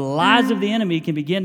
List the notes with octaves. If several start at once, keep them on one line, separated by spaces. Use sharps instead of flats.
C4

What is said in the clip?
lies of the enemy can begin